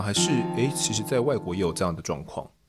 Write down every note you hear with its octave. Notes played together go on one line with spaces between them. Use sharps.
D#3 F3 C4